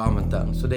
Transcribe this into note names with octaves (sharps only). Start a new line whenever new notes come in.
E1